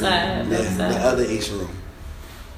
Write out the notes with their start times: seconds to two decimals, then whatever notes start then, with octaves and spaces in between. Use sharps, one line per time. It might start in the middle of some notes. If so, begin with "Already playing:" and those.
Already playing: C#3 E3 G#3
0.23 F4
0.28 A#2 F#3 A3 F#4
0.37 F4
0.47 E4
0.56 F4
0.65 A#2 F#3 A3 F#4
0.75 G#4
0.85 A4
0.95 G#4
1.03 D3 F3 A3